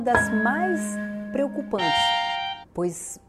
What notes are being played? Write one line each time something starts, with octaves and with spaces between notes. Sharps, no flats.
G#3 G#6
F5 G5 A#5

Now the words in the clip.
das mais preocupantes, pois